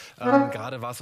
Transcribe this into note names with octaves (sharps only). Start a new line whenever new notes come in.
B3
C#4